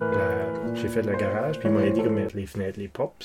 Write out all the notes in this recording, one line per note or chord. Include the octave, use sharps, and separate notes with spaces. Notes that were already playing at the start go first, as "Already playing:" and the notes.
Already playing: A2 E3 A#4 B4
B4
A#2
C5
A2 E3 C#5
C5
A4